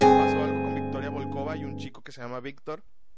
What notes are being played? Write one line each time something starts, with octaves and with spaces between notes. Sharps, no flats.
D2 G2 C4 G#4 G#5